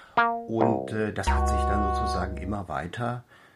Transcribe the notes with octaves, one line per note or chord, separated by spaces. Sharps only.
A#3
C2
C#2 F#4 A#5